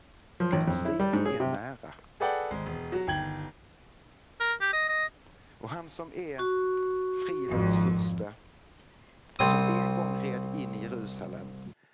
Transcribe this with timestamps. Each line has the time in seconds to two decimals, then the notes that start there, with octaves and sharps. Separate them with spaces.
0.40 F3
0.52 A1
0.68 F2
0.85 E4
1.00 G3
1.13 G#2
1.25 G#4
1.40 C3
2.20 G#4 A4 B4 D5 F#5 G5
2.50 G#1 G#3
2.66 E1
2.92 F#3 F#4
3.07 G1 D#3 G5 G#6 F#7
4.40 A#4
4.61 G4
4.73 D#5
4.89 D#5
6.38 F#4 C#6
7.48 G#1 F2
9.39 C2 C4 D#6